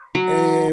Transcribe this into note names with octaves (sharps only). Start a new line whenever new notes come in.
F#3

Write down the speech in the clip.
é,